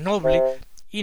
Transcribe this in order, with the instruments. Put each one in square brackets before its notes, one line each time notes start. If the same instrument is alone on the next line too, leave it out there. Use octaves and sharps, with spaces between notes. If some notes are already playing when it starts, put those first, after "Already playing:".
[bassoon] C3